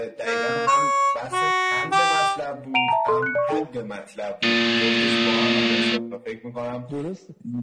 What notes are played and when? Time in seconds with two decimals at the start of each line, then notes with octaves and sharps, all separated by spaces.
0.26 A#3
0.67 C#5
1.32 F#4
1.92 G4
2.74 F#5 A#5 D7 D#7 F7
2.88 E5 A5 A#5
3.08 A4 C6
3.22 F#6 C#7
3.35 D5 C#6
3.49 D#4 A4 G5
4.43 A#2 A3 G#4